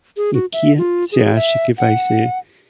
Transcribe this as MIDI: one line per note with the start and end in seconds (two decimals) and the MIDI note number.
0.17 0.30 68
0.34 0.46 66
0.53 0.72 76
0.78 1.04 65
1.12 1.34 68
1.35 1.66 76
1.78 2.39 78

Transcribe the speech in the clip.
O que você acha que vai ser